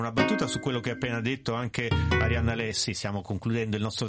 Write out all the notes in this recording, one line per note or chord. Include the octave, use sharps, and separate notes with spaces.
C4 D#4 F#4 G6 C7
E2 A2 D3 A#4
F#4 B4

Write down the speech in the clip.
Una battuta su quello che ha appena detto anche Arianna Lessi, stiamo concludendo il nostro